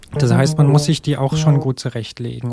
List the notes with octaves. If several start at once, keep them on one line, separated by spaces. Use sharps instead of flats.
D3
F3
D#3
D#3
C3
D3
D#3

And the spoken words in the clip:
Das heißt, man muss sich die auch schon gut zurechtlegen.